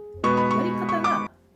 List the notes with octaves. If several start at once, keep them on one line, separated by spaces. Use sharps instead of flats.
B2 G#3 B3 C#6
B5
C#6
C#6
D6